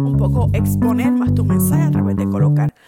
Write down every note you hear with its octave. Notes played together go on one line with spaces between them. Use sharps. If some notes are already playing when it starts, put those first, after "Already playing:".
Already playing: C#3
C#2
G1
G2
B3
B3
G1
F#3
D3
G2
G2
D3